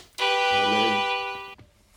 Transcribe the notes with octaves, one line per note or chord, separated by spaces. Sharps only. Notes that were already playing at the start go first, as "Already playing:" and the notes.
G4 B4